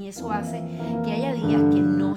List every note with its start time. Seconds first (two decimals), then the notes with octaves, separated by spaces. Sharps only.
0.16 F2 E3 A#3 F5
0.47 E5
0.78 F2 E3 A#3 F5
1.41 G2 D3 A3